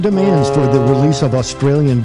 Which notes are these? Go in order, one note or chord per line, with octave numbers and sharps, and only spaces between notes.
C#3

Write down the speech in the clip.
demands for the release of Australian